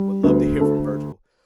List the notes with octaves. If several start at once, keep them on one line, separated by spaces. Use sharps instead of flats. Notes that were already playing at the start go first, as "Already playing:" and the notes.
Already playing: G3
D2 B3
D2 A4